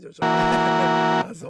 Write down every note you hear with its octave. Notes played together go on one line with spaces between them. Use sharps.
E3 A#3 F#4